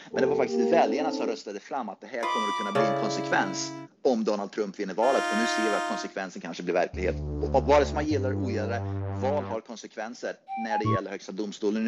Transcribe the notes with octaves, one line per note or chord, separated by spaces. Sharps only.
F2 C3 A#3 G4 A4
A#3 G4
C4 C#4 D#4 A4
F4 B4 D#5 B5 D6
C#3 E4 A4 C#5 D5
D#4 F4
D2
G2
G5
G#5
A2 C#6